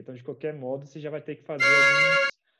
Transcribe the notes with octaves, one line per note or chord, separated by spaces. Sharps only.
C#5 F6 C7